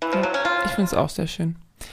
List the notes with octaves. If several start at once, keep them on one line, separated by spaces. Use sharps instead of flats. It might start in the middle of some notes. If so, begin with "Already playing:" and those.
E3
F3
F#3
C#4
F4